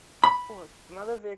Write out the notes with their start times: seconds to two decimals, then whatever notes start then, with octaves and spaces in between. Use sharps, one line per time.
0.24 B5